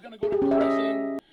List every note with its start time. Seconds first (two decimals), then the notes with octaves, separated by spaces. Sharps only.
0.23 G#4
0.32 G4
0.42 C#4
0.51 E5
0.61 D#5